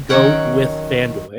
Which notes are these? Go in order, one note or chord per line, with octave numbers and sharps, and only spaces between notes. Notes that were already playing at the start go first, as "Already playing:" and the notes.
D#3 F#3 C#4 F#5 G5